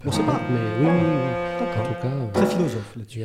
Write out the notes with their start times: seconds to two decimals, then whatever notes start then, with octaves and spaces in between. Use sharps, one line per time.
0.11 A2 D#3 F3
0.84 B3 C#5 G#5
2.35 G#1 D2 B4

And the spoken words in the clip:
On sait pas. Mais oui, oui, Voilà. oui, oui. En D'accord. tout cas, euh, Très philosophe il là-dessus.